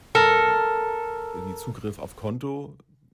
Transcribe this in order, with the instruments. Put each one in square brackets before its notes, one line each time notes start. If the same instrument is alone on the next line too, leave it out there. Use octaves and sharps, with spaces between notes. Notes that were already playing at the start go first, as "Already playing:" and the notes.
[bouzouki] A4 A#4